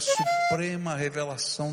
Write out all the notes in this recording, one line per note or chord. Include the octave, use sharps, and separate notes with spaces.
C#5
A5
F5